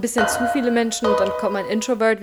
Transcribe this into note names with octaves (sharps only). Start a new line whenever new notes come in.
D#5 F5 F#6
B4 D#5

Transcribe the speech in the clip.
bisschen zu viele Menschen und dann kommt mein Introvert